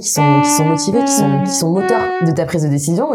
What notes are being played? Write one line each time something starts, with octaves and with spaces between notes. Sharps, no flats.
D4
C#4
F#4